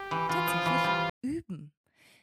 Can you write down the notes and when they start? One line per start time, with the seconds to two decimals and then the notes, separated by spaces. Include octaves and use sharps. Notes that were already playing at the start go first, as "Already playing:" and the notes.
Already playing: G4
0.11 E3
0.29 E3 F4
0.47 F3
0.66 E3
0.84 G3